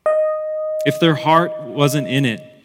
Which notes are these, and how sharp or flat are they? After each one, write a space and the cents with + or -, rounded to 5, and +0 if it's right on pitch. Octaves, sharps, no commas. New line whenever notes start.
D#5 -5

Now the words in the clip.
If their heart wasn't in it,